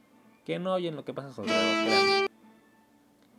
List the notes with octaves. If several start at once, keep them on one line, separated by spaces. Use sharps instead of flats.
A3 E4
G4